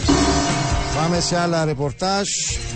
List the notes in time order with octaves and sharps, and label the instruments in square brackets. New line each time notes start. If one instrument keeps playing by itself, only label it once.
[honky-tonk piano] G#1 D3 G3 F#7